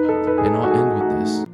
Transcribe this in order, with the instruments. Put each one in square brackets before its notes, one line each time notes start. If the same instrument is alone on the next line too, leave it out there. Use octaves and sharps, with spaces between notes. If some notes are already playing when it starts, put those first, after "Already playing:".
Already playing: [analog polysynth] D#4 [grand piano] B4
[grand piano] A4
[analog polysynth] D#4 [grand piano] B4
[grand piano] G#4
A4
[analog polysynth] A3 [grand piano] F#4
[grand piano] G#4
F#4
[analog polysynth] D#4 [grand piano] F#4